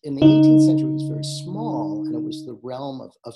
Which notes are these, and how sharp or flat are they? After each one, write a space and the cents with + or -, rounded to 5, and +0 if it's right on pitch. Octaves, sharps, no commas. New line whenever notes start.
D3 -45 D#4 +0